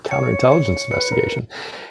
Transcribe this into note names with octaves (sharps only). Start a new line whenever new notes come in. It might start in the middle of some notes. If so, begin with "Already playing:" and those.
C#5 C#7
C#7
B4 C#7
A#4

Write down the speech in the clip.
counterintelligence investigation,